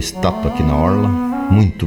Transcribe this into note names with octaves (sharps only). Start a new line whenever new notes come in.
F#3
A3
B3
C#4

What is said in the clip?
estátua aqui na Orla, muito